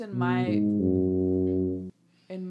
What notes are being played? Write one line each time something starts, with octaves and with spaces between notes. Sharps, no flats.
B2
G#2
F#2